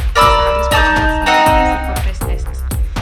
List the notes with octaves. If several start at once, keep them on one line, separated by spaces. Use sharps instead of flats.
A#4 D5 B5 E6
D#4 A5 D#6 G6
C4 D#4 D#5 F#5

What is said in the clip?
pasaulis būtų daug fainesnis ir paprastesnis.